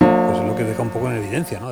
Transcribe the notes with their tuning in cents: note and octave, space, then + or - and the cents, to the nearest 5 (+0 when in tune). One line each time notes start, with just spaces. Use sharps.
F3 +40 A#3 -35 D4 +0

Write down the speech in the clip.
pues es lo que deja un poco en evidencia, ¿no?